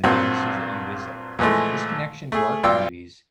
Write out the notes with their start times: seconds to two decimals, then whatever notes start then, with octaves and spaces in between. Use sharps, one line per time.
0.04 G2 A#2 F#3 C4 F#5
1.39 A#2 E3 F3 G#3 A3
2.32 A3 G#4
2.63 B1 F4 D5 G5 E6